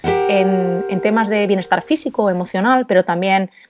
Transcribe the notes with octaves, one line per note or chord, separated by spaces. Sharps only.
G4 A#4 C5 F#5